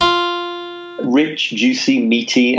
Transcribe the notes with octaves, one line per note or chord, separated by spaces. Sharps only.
F4